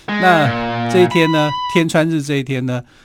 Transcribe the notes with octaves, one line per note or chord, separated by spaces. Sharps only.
G#3
A#2
B5